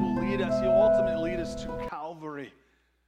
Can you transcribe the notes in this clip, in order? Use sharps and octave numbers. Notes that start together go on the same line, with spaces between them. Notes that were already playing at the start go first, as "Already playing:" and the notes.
Already playing: C3 G#3 B3 A5
C5
E5
B4
B4